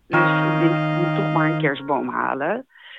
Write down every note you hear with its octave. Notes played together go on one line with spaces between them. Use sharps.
D#3 C4 A#4 C#5 D#5 F5